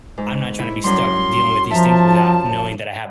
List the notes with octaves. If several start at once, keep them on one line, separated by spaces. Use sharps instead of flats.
G#2
E4
F#2 G3 C6
F3 E5 A5 A#5